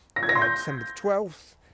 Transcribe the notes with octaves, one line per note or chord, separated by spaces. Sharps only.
A#6
G#6
A#6
C6
G6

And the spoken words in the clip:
uh, December the 12th,